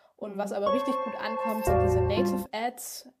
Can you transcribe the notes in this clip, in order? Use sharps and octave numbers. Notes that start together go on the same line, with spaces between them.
C5 C#5 A5 C#6
G#1 E2 A2 F#4 D5 F5
G3 F4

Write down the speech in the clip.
Und mhm. was aber richtig gut ankommt, sind diese Native Ads.